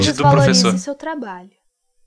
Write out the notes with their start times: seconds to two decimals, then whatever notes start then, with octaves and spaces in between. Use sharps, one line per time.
0.24 C#3
0.31 D#3
0.39 C3
0.46 F#3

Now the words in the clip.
do Desvalorize professor. seu trabalho.